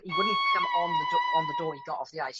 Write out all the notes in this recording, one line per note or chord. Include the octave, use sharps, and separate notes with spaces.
C#6
B5